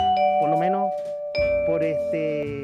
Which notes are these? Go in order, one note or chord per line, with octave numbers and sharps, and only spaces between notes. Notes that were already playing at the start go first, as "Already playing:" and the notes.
Already playing: F#5
D5
D5